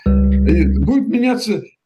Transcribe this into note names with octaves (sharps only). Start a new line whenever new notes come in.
C#2 G3